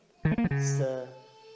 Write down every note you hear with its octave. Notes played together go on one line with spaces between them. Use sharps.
D#3
A3
A#3
F3
C#3